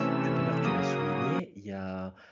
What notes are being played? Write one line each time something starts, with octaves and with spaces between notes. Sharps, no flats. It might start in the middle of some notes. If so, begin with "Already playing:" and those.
Already playing: C3 E3 A3 C#4 E6
C#3 F#3 A#3 D#6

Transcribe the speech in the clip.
Tout à l'heure, tu l'as souligné, il y a